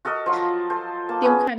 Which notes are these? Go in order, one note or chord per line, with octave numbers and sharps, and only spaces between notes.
F#4 A4 A#4 D#5
F3 F#3 F4
A4 C5
A#3 A5
B3 C#4 G#4